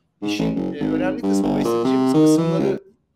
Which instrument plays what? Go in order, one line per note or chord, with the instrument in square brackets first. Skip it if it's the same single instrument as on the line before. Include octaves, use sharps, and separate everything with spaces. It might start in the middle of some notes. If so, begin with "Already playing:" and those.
[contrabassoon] G#2
A1
F#1
G#1
G2
G1
A#2
C3
D#3
E3
C#2